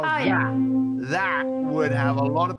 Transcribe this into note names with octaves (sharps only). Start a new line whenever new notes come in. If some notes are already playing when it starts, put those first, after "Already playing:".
A#2 C4
C4
A#2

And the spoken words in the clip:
oh, that, yeah. that would have a lot of